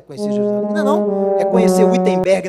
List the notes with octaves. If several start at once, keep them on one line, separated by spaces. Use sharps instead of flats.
G#3
G#3
G3
F#3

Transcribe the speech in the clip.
Conhecer Jerusalém. Não, não. É conhecer Wittenberg